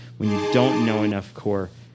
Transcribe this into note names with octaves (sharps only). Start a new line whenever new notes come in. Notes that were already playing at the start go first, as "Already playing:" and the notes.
D#4 G#4 G#5 A5 C6 D6